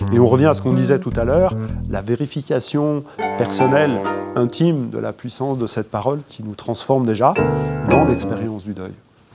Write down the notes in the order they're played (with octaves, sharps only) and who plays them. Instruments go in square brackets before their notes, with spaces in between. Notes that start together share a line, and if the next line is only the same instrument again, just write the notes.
[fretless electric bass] G2
F#3
F1
A2
E1
[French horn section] G2 [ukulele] A4 F5 F#5
[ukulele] E4 G5 A5
D#4 F4 A#4
[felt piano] D2 B2 A4 A#4 E7
E1 E2 F3 C#4 D#7
G2